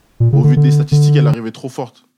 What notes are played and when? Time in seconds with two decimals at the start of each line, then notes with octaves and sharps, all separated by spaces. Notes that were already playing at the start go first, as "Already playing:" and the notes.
0.20 A#2
0.33 C#3
0.44 D3
0.56 D3
0.92 D3